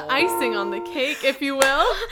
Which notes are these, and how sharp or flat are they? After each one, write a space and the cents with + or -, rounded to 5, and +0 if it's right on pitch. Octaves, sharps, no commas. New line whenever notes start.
F4 +0 A#4 -35